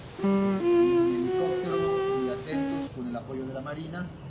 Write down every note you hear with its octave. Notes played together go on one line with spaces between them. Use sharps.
G3
F4
F#4
G4
C#4